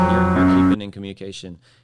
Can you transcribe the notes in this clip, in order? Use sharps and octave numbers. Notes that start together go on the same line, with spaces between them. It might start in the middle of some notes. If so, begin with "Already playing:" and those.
Already playing: F2 F#3
F#2